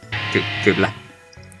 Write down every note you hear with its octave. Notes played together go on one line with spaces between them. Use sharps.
G#2 F4